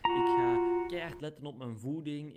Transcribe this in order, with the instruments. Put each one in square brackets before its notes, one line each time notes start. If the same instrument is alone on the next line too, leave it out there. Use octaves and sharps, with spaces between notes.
[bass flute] F4 [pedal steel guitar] F#4 A#5